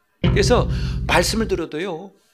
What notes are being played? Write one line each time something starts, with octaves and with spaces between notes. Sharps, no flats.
F#1 B1 C3 F3